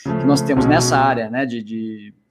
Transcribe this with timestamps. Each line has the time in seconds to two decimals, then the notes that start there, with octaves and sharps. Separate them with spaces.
0.05 C#3 F3 A3
0.56 B1 B2 G#3 C#4